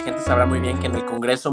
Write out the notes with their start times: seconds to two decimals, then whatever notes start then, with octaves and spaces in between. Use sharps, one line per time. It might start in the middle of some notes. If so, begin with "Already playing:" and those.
Already playing: E4
0.10 D#4
0.26 F2 C#4
0.94 B3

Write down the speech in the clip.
gente sabrá muy bien que en el Congreso